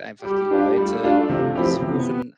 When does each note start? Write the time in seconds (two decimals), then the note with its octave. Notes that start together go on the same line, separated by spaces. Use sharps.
0.25 G3 G4
0.51 D4 F4
0.77 G3 A3
1.03 D4 F4
1.29 C3
1.55 F3 C4 E4 G4
1.82 C3 B3